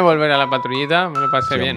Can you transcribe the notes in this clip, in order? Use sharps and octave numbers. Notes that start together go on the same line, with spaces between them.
B5
C#6
E6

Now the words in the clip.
Volver a la patrullita, me lo pasé Sí, bien.